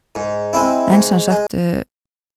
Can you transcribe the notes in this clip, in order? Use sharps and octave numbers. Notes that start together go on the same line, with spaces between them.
G#2
G#3 C4 E4
G#2
G#3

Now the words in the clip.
En sem sagt uh,